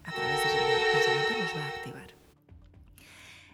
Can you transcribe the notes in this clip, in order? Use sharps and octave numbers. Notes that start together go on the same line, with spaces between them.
F#4 A4 A#4 G5 E6 A#6